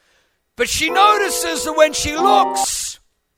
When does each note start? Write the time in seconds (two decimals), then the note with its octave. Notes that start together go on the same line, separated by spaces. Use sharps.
0.88 F4 A4 B4
2.17 F#3 C4
2.36 G4 D5 D#5 A#5